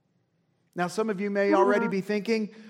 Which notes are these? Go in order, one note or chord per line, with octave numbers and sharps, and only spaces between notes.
D#4
F#4
B3
A#3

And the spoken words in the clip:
Now, some of you may already be thinking,